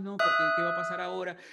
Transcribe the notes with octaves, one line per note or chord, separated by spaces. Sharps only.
E5 D#6 F#6